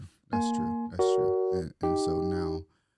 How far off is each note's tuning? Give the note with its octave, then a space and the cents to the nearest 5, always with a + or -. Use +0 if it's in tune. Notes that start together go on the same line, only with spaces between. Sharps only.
A#3 +0 G#5 +20 C6 +15
F#4 +20 A#4 +0 C#5 +35
D#4 +0 G4 +0